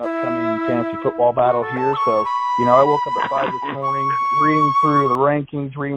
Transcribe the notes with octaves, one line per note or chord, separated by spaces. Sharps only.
E4
F#4
A4
A5
E6
C#6
B5
C#6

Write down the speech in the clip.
upcoming fantasy football battle here. So, you know, I woke up at five this morning, reading through the rankings, reading